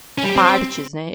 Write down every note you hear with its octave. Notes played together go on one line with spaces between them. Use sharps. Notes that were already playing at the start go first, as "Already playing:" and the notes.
C#4
G3
G4
C4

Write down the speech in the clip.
partes, né?